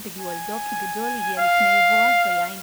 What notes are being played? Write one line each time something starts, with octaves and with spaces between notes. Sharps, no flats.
G#5
F5